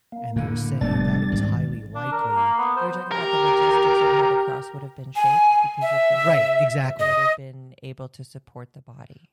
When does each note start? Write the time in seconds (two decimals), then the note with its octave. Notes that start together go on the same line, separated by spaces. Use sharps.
0.12 A#3
0.36 A2 D3
0.81 F1 G3 A3 B3 D4 A6
1.32 G#1
1.95 D4
2.11 A#4
2.35 A#3
2.58 B3
2.76 C5
3.12 G4 A#4
5.16 G#5
5.82 E5
6.99 D#5